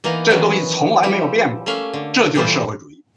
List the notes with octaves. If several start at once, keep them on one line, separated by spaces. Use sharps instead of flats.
E3 A#3 B3 D#4 F5
D#3 E3 F#3 B3 C#4
E3 F3 G3 E4 G4
A3 A#3 C#4 E5 F5
D3
C3 E3 G3 A3 F4 C5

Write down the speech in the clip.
这东西从来没有变过，这就是社会主义。